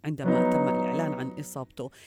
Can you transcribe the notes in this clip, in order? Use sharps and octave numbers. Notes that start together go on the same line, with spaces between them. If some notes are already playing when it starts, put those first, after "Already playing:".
F#3 B3 D#4